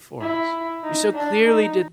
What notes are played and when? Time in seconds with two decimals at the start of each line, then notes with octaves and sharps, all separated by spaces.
0.21 E4
0.83 D#4
1.14 D4
1.45 D#4